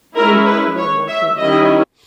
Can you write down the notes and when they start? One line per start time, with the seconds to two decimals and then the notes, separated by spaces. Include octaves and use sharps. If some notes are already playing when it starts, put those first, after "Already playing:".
0.15 G#3 C#4 E4 A#4
0.46 B4
0.77 C#5
1.07 E5
1.38 D#3 G3 C#4 E4 D#5